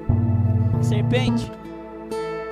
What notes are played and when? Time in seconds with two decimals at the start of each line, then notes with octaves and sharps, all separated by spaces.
0.09 G2 A#2
0.73 A#2 D3
1.27 A#3